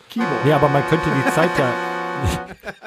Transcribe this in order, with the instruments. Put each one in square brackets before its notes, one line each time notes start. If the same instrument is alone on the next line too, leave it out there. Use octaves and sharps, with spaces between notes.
[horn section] F3 B3 C#4 F#4